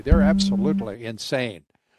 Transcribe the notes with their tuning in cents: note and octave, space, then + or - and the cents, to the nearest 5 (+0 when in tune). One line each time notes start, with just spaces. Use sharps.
G3 +0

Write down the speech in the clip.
They're absolutely insane.